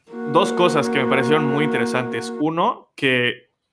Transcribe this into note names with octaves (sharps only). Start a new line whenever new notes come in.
A#3 F#4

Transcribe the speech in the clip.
dos cosas que me parecieron muy interesantes. Uno, que